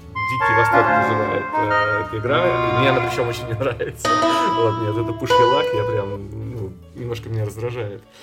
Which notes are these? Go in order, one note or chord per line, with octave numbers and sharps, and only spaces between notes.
C6
A#4 C#5 A5
C#4 D4 F4
D2 C5
D#4
D#5 F6
B2 F4
D#4
E4
B4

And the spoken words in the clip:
дикий восторг вызывает э, эта игра, и мне она причем очень не нравится. Вот, мне это пуш лак, я прям, ну, немножко меня раздражает.